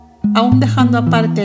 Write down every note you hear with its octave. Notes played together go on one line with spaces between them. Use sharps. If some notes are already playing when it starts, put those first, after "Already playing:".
G#3
A2
B3
E3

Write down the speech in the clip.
Aún dejando aparte